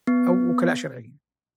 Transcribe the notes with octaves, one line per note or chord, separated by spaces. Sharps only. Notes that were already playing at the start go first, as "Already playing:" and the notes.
B3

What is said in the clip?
أو وكلاء شرعيين